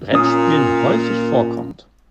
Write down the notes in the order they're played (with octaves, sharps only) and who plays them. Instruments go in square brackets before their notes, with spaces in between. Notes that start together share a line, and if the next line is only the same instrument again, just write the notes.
[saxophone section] A#2 [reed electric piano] C#4 D#6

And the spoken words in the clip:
Brettspielen häufig vorkommt.